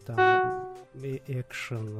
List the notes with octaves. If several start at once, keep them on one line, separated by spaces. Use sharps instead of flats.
F#4